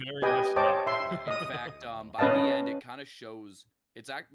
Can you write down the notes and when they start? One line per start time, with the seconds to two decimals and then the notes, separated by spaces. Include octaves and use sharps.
0.22 G4 B4 D#5 G5 G#5
0.56 C5 C#5 D#5 G5 A5 D6
0.87 E5 C6
1.28 D#5 D#6
2.19 C#4 B4 D#5 F5 A5